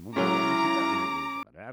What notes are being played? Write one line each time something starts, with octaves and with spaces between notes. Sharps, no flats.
C#2 F#3 C#4 E4 A#5 D6